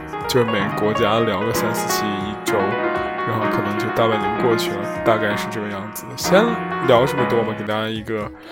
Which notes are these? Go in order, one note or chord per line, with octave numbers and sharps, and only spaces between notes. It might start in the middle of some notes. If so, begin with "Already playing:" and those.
Already playing: D#2 D#3 F#3
G#4
A#4
B4
C#5
D#2 C#3 G#3
D#5
D#5
C#5
C#5
D#5
B4
A#2 F3 G#3 B4
A#4
G#4
F#4
A#2 G#3 F4
F#4
B4
D#4
F4
F#4
F#4
F#4
G#2 F#3 D#4
F4
F#4
F4
F#4
F4
G#4
G#4
A#2 F3 G#3 G#4
F4
F4
D#4
D#4
F4
D#4
G#2 F#3
F2 D#3 F#3 D#4
F#4
F4
F#4
F#4
F4
A#4
B4
C#2 B2 G#3 B4
B4